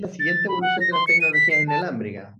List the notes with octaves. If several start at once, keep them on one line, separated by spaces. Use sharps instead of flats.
A6
B5
F#5
A#6
C6
C#7
D#7
B6
C7
A5